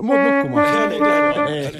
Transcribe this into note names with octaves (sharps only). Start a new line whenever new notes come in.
C#4
D4
D4
D4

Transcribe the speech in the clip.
muut nukkumaan. No niin, näin, Ei.